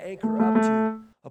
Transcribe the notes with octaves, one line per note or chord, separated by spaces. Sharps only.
A3
A3
A3